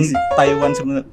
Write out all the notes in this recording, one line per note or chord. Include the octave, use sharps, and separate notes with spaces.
F5
C#5
A4
B4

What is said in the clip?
prediksi. Taiwan sebenarnya